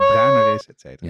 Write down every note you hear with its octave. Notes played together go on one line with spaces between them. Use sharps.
C#5